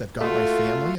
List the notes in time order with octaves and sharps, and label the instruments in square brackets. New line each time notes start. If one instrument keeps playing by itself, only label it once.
[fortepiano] A3 [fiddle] F4 F#4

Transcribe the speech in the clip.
I've got my family.